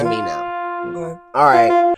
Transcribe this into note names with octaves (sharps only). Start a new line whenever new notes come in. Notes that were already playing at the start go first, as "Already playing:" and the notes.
F4
F4
F4